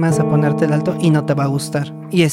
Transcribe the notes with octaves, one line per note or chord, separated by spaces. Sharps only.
D#3 A3